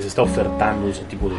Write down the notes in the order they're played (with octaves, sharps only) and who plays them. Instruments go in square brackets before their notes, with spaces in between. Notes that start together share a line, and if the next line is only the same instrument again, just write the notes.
[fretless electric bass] C#2 F#3 [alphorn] C#4